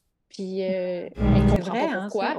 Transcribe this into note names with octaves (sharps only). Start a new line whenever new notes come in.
B1 D#3 G3 G#3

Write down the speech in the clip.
Puis euh, elle comprend pas hein, pourquoi.